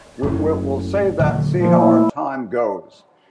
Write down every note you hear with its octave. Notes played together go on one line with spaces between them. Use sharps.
F#1 F#2 A2
A#2 D3 F#3
A#2 F3 A3 A#3
E4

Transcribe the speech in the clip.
we'll, we'll save that, see how our time goes.